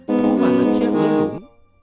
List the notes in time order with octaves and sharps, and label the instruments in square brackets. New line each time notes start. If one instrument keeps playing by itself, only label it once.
[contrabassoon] G#2 [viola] B3
[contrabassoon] G#2
[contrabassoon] F#2 [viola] B3
[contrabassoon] G#2
G#2
[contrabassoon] D#3 [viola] G#3